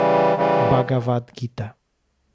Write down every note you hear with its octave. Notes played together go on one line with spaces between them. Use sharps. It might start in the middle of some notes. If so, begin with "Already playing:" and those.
Already playing: C#3 E3 G3
C#3 E3 G3